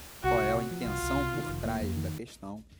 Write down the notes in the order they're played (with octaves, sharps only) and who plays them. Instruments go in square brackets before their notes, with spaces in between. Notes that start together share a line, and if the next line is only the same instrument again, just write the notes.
[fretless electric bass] C2 [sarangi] F#4
[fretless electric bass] C2
C3
F3
[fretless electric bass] C2 [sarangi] F4
[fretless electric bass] C2
C3
D#3
F1
A#3
F2
D#3